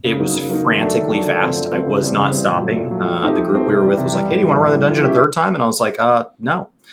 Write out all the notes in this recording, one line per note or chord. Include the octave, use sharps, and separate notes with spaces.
C#3
F#3 A#3 D#4
C#3
F#3 A#3 D#4
D#3
F#3 A3 D4
D#3
F#3 A3 D4
D3
F3 A3 C4
D3
F3 A3 C4
C#3
E3 G3 C4
C#3
E3 G3 C4
A#2
F#3 A3
A#2
F#3 A3
F3
A3 C4 D#4 G4
F3
A3 C4 D#4 G4
C3
E3 G3
C3
E3 G3
A2
E3 G3
A2
E3 G3
F3
A#3 C#4 E4 G4